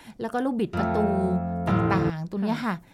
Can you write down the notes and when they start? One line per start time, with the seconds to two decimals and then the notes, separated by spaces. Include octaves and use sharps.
0.73 F2 A3
1.67 A1 D2